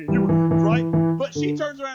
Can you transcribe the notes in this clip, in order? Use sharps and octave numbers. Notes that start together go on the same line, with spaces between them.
E3 G3
E3
E3
E3
E3
D3